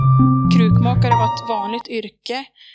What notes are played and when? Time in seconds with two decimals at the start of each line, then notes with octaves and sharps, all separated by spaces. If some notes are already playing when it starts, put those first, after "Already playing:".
Already playing: C3 D6
0.19 C4
0.45 F3
0.71 A#2
0.96 A#2
1.11 A#5